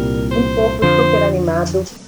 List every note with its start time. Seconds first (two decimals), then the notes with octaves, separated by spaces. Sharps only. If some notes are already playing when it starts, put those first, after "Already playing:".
Already playing: C2 A#2 G3 A#4
0.31 C5
0.82 F2 D3 F3 C5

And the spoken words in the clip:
um povo super animado.